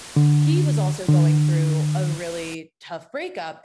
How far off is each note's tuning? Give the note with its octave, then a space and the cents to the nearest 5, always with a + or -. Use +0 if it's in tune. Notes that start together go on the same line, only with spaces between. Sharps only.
D3 +5
D3 +35